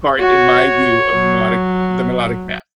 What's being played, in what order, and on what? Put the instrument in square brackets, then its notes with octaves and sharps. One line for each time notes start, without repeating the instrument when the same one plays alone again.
[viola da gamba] F#4 [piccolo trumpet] C#5
[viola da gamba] F#3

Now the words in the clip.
part, in my view, of the melodic the melodic math.